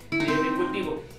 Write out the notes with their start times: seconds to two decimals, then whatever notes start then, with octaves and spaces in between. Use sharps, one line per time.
0.12 E4
0.20 D#4
0.28 C4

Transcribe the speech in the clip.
de, de cultivo.